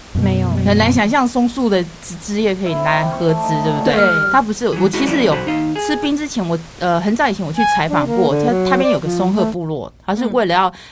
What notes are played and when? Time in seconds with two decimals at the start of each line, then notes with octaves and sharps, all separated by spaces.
0.15 F#2 B2
2.66 E4
2.79 C4
2.93 G4
3.12 C#6
3.28 A3
3.44 D#4
3.63 A2
3.77 A#2
3.98 F6
4.73 E3 F#3
4.93 G#3 E4 F#4
5.07 F3 A3 C#4 F#4 D5
5.31 B1 F#4 C5 B5
5.46 D#2 D#4 F5
5.76 G#4
7.57 G#5
7.89 D4
8.06 A#3
8.29 D3
8.50 F#3
8.84 D5
9.01 F3
9.35 A3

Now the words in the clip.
没有，很难想象松树的汁汁液可以拿来喝汁，对不对？对，它不是。我其实有吃冰之前，我呃很早以前我去采访过，它它边有个松鹤部落，他是为了要、嗯、